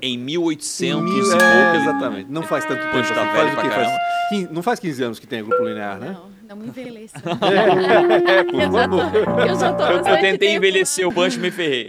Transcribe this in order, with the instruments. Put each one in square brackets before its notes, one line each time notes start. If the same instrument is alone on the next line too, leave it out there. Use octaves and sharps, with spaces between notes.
[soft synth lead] A3 [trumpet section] D6
[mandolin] G#5
[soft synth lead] C#4
[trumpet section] D#4
F5
[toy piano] B4
[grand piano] F#3
F4
F#2
A#1
G5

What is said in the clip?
Em 1800 em mil- e pouco. é, ele- exatamente. Não faz tanto tempo tá assim. Faz o quê? Faz caramba. 15 não faz 15 anos que tem Grupo Linear, né? Não, não me envelheça. É, por eu, já favor. tô, eu já tô Eu, bastante eu tentei tempo envelhecer o Bunch e me ferrei.